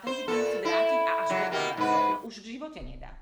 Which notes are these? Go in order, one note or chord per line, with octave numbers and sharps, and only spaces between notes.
C5
A#2 A4
E4
C#3 F#3
B2 A#3 G4
G#2 B4